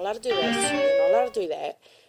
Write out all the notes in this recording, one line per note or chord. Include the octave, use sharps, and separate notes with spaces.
G4
A#3
G4
D4
C#5